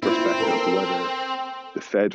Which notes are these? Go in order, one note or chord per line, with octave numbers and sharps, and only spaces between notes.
C4 E4 F4
A4 A#4